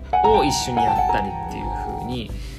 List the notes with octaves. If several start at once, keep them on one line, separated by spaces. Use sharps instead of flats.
F#5 G#5
G#5 A#5
G5 A5
F#5 G#5
G5 A5
F#5 G#5
G#5 A#5